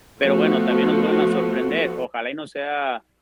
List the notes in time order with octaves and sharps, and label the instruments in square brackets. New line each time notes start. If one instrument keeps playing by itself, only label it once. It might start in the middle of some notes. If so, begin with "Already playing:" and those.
[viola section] F3 A3 B3 F#4